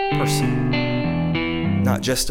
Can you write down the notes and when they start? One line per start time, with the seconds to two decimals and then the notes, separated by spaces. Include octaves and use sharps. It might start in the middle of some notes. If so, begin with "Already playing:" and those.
Already playing: G4
0.12 D3
0.42 B2
0.73 D4
1.04 E2
1.35 E3
1.65 G2